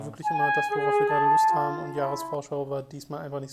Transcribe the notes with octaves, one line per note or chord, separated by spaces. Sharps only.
G#5
G#4
A5
F4
E4